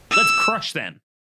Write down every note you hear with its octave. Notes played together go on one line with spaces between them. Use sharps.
E6